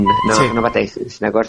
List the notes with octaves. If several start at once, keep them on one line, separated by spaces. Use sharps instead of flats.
B5
C6
C6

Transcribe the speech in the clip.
no, Sí. no pateixis, d'acord?